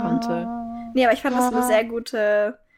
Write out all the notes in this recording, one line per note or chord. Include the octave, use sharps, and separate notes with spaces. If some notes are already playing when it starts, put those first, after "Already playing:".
Already playing: A#3
B3
B3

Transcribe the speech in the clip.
konnte. Nee, aber ich fand das eine sehr gute.